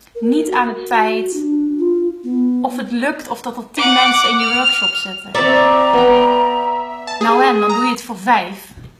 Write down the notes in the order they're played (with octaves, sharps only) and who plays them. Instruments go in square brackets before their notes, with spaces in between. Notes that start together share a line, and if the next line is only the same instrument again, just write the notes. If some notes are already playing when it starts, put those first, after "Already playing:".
[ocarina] A#4
F#4
D4
F4
B3
[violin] F#5 D6
F6
[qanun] C4 C#6 [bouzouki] D5 [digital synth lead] E5 [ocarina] A#5
[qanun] B3 G5
[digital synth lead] A5
[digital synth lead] G#4 [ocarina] D#6
[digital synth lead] A#5